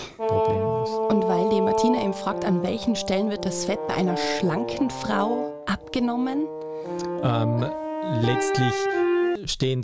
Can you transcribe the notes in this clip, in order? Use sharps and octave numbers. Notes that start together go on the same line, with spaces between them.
A3
A3
A3
G3
F3
G3
F3
D#3
D3
A#2
C3
D3
D#3
F3
D4
D#4
G4
G4
F4